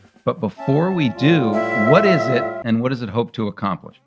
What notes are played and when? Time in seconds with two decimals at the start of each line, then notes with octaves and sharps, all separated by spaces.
0.58 C#4 E5 A5
1.15 A2 G3 F4
1.53 E5